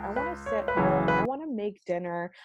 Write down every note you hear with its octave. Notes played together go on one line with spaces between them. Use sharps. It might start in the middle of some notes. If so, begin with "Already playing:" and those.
Already playing: C#2
B4
C#5
B4
F#1 F#2 C#3 E3 C#5
B4